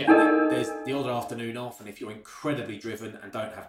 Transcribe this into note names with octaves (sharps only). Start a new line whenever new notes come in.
D4 D#4 A4 A#4 D#5